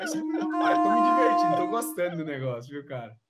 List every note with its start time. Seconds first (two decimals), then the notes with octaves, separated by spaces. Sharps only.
0.02 D#4
0.52 F4